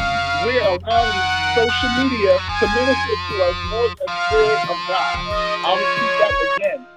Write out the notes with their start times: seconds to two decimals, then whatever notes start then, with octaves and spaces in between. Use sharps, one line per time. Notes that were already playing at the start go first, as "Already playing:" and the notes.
Already playing: C#3 F5
0.91 D#3 F#5
1.70 F3
2.38 F#3
2.49 F3 G#5
4.07 F3 F5
4.86 F5
5.26 D#5
5.65 C#5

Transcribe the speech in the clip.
we're allowing social media to minister to us more than the Spirit of God. I'll repeat that again.